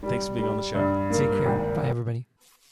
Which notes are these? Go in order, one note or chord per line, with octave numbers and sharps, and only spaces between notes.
G3
G3
G2
A#3
G#1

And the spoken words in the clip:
Thanks for being on the show. Take Myriam. care. Bye, everybody.